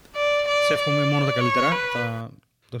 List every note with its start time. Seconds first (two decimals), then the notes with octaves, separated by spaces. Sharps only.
0.16 D5
0.47 D5
0.79 D5
1.41 C#5
1.72 B4